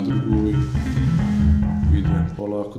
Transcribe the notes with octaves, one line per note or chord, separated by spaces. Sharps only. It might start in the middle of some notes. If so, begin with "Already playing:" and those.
Already playing: C#4
C3
C#2
C3
C#2 A3
C4
C3 A3
E3
E1 G#3
D#2 C#3
E1
D#2 C#3
E1 E3